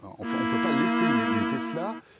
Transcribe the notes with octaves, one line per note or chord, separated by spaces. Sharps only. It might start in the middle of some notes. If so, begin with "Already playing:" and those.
A#3 E4